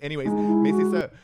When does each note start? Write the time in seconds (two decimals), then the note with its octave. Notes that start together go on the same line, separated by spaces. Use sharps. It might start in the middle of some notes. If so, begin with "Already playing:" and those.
0.25 G#3 D#4
0.47 E4
0.68 F#4